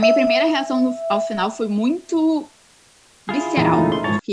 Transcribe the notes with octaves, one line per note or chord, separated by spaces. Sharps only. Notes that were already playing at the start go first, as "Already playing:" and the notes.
E5
E4 F4 G#4
E2 A#2 D#4
C#3 A3
C6
G#2 D#3 F3 C#5 A5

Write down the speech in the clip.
minha primeira reação no, ao final foi muito visceral, porque